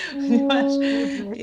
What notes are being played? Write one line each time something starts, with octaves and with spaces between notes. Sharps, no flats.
C#4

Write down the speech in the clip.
понимаешь? И